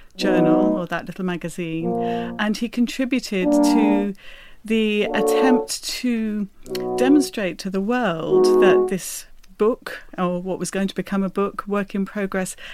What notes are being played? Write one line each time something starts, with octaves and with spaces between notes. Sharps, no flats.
F#3 B3 D#4
A#2 F3 A#3
G3 A#3 D4
A#3 D4 F#4 A4 C#5
B2 F#3 B3 D#4 F#4
G#3 B3 D#4 F#4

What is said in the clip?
journal or that little magazine, and he contributed to the attempt to demonstrate to the world that this book, or what was going to become a book, Work in Progress,